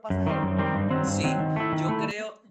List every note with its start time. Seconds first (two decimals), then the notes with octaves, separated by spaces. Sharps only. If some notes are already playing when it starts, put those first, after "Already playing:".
0.10 F#2
0.27 D#3 G3 C4
0.43 F#2
0.58 D#3 G3 C4
0.75 G2
0.91 D#3 F#3 C4
1.07 G2
1.24 D#3 F#3 C4
1.40 D#3
1.56 A3 E4
1.72 D#3
1.89 A3 E4